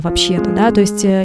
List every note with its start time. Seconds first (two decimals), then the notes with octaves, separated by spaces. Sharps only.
0.08 F3
0.37 G#3
0.68 G#3